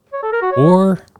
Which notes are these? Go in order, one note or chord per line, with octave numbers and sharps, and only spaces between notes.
C#5
A4
A#4
F#4
C#5